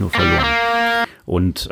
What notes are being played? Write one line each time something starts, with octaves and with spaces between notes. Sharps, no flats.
A#3
G3
C4
A#3